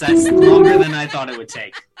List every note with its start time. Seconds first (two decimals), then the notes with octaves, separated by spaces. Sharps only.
0.08 E4
0.19 E4
0.32 F#4
0.43 G4
0.53 G4